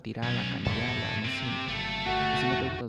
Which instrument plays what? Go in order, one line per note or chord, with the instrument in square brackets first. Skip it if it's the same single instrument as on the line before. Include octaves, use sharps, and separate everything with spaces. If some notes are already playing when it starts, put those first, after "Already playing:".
[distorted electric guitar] B1 C#4
[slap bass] G2 A#3 [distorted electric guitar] E4 A4
[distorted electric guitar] C3
[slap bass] F#1 [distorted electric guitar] A3 A4
[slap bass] G1 C3 [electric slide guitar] F#4
[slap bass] F2 A2 D#3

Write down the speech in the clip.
tirala, cambiala, no sé. Que si no te gusta